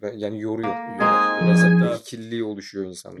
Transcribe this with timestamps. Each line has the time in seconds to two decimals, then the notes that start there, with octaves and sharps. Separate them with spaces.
0.63 A#3
1.00 G#3 C4 D#4 G#5 D#6
1.41 F3 G#4